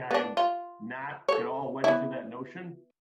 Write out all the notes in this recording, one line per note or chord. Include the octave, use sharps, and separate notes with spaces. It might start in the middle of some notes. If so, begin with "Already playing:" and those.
B3 D4
F4
A4 C#5
B3 E4